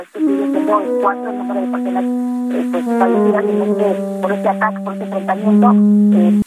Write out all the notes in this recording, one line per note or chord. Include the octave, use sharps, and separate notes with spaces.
D#4
C#4
D#4
B3
A#3
G#3
G3
G#3
G#3
G3
G3
G#3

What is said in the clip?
es que sigue siendo cuatro el número de personas eh, pues fallecidas en este por este ataque, por este enfrentamiento. Eh,